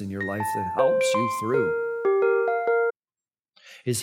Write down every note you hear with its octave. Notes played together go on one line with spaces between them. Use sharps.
A#6
A5
C5
D7
C6
A#4
G4
A#4
F5
A#4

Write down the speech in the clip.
in your life that helps you through? Is